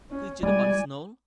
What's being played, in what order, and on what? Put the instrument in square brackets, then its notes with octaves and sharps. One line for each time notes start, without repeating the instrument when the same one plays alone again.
[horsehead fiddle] C#4
[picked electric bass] G3 G#3 [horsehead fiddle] D5 G#5